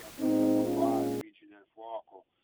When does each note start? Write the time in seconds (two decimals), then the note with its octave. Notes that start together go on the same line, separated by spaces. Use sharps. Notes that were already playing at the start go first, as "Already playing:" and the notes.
0.19 A#2 G#3 C4 D#4
0.65 C#4 F4